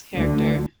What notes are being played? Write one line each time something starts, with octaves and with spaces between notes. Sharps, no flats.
D2 D3